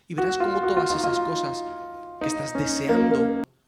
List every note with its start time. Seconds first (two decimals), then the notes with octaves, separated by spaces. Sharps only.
0.18 F#4
0.40 F4
0.63 F#4
0.77 F4
0.90 D#4
1.04 F4
2.21 D#4
2.55 C#4
2.89 A#3
3.11 A#3